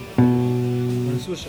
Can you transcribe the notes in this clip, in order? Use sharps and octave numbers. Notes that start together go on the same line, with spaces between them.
B2